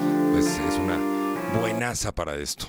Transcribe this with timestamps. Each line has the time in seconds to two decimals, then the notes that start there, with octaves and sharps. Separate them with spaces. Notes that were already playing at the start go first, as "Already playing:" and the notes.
Already playing: D3 F3 A3 D4 G4
0.46 G3 D4 F4 A#4
1.35 F3 C#4 E4